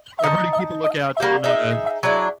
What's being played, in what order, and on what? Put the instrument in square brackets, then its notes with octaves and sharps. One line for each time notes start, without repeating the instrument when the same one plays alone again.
[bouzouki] D#4 A5
G3 A#3 F#4 G4
D#4 G#4 E5
F#3 G#3 D4 E4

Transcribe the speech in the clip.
everybody keep a lookout on uh,